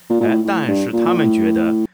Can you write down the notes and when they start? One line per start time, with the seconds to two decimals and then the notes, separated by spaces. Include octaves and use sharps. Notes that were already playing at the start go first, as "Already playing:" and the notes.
0.10 A#2
0.20 A#2
0.27 A2
0.45 A2
0.68 G2
0.93 A#2
1.06 A#2
1.17 A2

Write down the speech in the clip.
哎，但是他们觉得